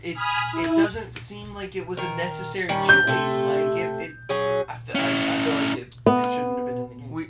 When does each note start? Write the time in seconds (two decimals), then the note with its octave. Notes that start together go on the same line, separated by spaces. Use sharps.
0.13 G#5 B5 D#6 F6
0.52 E4
1.97 D#3 A#4
2.69 D#3 G3 C#4
2.89 G6
3.07 C3 A3 A4
4.29 F#3 C#4 G#4
4.95 C#4 E4
6.06 B3